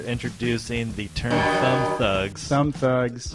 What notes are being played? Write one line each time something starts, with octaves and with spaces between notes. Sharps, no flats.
F#2 B2 D#3